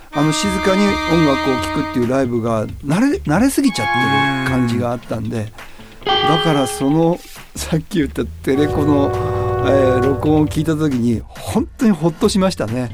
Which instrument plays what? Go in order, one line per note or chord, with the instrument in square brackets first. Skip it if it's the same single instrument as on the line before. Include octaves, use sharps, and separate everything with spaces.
[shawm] D#4 [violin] D6 C7
[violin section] F4 G#5 C#6
[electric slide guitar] G#4 G5
[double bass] A#1 G2 [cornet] F#4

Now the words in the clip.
あの静かに音楽を聴くっていうライブが慣れ慣れすぎちゃってる感じがあったんでだからそのさっき言ったテレコの、えー録音を聞いた時に本当にほっとしましたね。